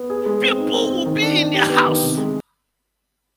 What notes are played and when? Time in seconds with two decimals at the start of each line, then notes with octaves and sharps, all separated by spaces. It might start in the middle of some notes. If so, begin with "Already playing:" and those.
Already playing: B3
0.10 G#4
0.26 G#3
0.43 C4
0.58 D#4
0.74 C4
0.90 C4
1.06 D#3
1.22 D4
1.38 D4
1.54 G4
1.69 B3
1.86 D#3
2.02 C3
2.18 G#3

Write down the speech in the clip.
People will be in their house.